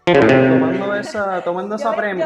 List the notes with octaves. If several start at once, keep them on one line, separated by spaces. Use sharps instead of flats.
F3
C#3
A2
C3